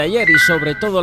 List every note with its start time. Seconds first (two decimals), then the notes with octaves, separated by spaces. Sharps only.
0.20 C7
0.27 B6
0.34 F#6
0.41 G6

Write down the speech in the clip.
ayer y sobre todo